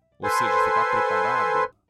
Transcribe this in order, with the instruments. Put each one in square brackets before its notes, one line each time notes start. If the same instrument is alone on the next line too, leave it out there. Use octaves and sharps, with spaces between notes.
[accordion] A4 B4 C5 G#5 C6